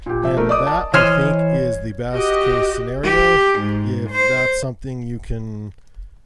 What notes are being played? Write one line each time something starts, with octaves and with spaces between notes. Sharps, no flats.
A#2 G4
F3 E5
A3 A#4
D5 D#5 D6 D#6
A5
E3 C5 C#5 D#5 F6
F#4 G4 D#5
G4
G#2
C5